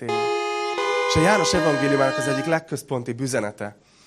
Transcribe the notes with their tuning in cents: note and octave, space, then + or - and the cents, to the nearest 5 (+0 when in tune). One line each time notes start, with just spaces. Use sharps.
F4 +0 G#4 +0
G#4 -45 B4 +0 C6 +0
D#4 -10 D#5 -30 G#5 -35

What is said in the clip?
éljünk. És a János evangéliumának az egyik legközponti üzenete,